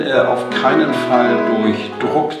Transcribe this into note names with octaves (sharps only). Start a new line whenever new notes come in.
B2 B4
G#3 B3
F#4
B2 E4
E4
G#3 B3
E4
G#2 F#4
G#4
F#3 B3 A4